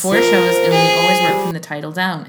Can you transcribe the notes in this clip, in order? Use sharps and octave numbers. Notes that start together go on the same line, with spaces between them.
F3 A#4
G#4
G3